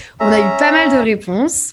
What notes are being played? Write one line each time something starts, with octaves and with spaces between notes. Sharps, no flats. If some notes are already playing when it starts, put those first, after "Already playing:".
C#4 E5 A#5